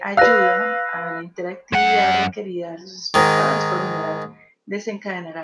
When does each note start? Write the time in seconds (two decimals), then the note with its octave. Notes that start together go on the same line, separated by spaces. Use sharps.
0.17 B4 F5 E6 F#6 A#6
1.73 F#2 F#5
3.14 G#2 D#3